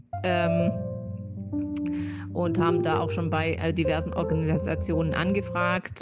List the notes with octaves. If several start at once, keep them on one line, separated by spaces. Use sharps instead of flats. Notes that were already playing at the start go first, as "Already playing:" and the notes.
G2 F5
G2 E5
F3 D5
A#2 C5
G3
A#2
G2
G2
G3
E2 D4
E2
F3
G2
G2
G3
A2 E4
F4
G3
G4
A2
G2 A#4
G2
F3
F2
F2
G3
E2 C5
E2
G3
A4
F2 A#4
F2
C5
G3
E2
E2 C5
F3 C5
A2 C5
F3
A2
D5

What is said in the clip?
Ähm, und haben da auch schon bei äh, diversen Organisationen angefragt.